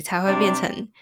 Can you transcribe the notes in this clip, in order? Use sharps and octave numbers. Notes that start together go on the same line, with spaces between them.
C3 G3 D4 G4 D5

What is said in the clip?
才会变成